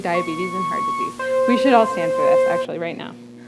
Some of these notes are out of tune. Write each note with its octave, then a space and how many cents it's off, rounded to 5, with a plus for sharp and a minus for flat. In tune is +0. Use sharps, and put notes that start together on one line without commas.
C#6 -5
C5 +0